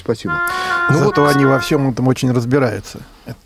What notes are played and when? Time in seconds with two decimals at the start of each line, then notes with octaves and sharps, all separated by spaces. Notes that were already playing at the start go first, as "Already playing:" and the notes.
0.28 F4
0.50 F#4
0.71 F4
1.12 F#4
1.42 F4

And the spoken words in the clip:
Спасибо. Ну, Зато вот... они во всем этом очень разбираются.